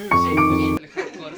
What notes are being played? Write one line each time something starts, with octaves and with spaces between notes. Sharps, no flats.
F2 C#6 C#7
D#3
D6 D7
F2